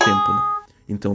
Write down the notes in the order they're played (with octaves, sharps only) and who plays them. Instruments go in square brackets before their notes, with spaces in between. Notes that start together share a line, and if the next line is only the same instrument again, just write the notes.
[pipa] G#4